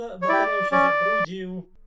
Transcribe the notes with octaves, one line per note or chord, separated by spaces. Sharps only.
C#5
E4 G4 D5
C#4 D5